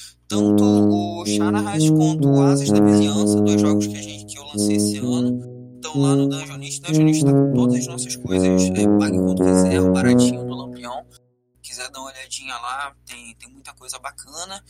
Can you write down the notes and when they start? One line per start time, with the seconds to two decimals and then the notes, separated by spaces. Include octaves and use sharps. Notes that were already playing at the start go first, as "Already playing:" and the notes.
0.32 G#2
1.26 G#2
1.74 D#3
2.20 C#3
2.67 G#2
3.14 G#2
4.55 G#2
5.01 B2
5.95 C#3
6.89 D#3
7.21 C#3
7.52 B2
8.30 F#2
8.77 G#2
9.08 F#2
9.39 F#2
9.71 F#2
10.02 B2